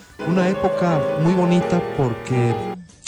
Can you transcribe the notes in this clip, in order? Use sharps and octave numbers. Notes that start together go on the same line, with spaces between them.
C3 D#3 G#3 B4
C5
C#5
D5
C3 D#3 G#3 C#5
B4
A4
G4
A#2 G3 A#3 G#4
A#2 G3 A#3 G4
G#4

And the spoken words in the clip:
fue una época muy bonita porque